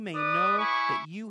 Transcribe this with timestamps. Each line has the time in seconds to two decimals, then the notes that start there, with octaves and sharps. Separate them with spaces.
0.14 B4 D5 D#6
0.58 E4 G#5 B5 C#6